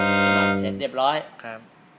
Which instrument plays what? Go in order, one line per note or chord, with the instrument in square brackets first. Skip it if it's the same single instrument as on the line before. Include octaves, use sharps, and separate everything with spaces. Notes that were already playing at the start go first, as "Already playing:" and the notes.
Already playing: [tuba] G2 [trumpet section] D#4 C5 F5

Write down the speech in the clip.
สมัครเสร็จเรียบร้อยครับ